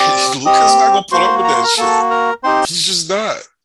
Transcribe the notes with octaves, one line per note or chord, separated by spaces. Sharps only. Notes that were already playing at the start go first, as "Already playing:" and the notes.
Already playing: C4 G4 D5 D6
C4 G4 D#5 D#6
A#3 F#4 C5 C6
A#5
C6
A#4 A#5
A#3 F#4 A4 A5
A#4 A#5
C4 D#4 G4 C5 C6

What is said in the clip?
Luka's not gonna put up with that shit. He's just not,